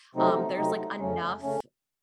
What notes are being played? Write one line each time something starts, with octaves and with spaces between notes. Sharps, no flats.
C3 F#3 A3 C4 D#4
C3 F#3 A3 C4 D#4
F2 C#3 A3 C#4
C#3 A3 C#4